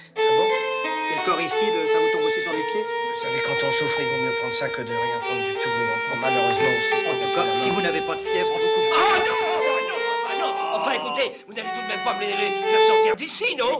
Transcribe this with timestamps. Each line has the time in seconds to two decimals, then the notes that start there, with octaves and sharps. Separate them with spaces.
0.17 A4
0.51 C5
0.84 D#4
1.18 F#4
1.52 A4
1.86 A4
2.19 A4
2.52 A#4
2.86 A#4
3.21 A#4
4.88 A#4
5.23 G4
5.57 A#4
6.23 G4
6.58 A4
6.91 G4
8.25 A4
8.59 A4
9.61 C5
9.95 A#4
10.28 G4
11.62 F#4
12.29 G4
12.63 A4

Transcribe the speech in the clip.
Ah bon? Et le corps ici, de- ça vous tombe aussi sur les pieds? Vous savez, quand on souffre, il vaut mieux prendre ça que de rien prendre du tout. Oui, on prend malheureusement aussi ce qu'on En tout cas, si vous n'avez pas de fièvre, on vous couvre. Ah non, bah non, bah non. Enfin, écoutez, vous n'allez tout de même pas me les, les faire sortir d'ici, non?